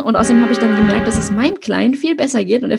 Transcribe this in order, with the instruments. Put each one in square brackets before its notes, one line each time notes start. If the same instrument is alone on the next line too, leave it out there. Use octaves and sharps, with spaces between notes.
[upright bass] F3 [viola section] G#3 C#4 G4
[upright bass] D#3
F3
D#3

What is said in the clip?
Und außerdem habe ich dann gemerkt, dass es meinem Kleinen viel besser geht und er